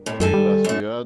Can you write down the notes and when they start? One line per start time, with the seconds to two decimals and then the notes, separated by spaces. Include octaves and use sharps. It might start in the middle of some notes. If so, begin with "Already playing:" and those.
0.06 A2 C3
0.20 F#2 D#3 A4 G#5
0.34 G3
0.64 F#2 A3